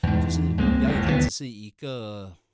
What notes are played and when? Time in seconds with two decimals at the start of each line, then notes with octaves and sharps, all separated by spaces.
0.03 E2 G#2
0.58 C#2 G#3 A#3 C4
0.87 F1 E2 G#2
1.06 D#2 D3 D#3 B3